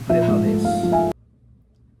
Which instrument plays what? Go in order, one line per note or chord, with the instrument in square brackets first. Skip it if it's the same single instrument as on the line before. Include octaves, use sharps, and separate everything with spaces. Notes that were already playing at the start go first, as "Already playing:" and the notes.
[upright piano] F3 E5
G#2
A3
G#2 F5
F3
E5 G#5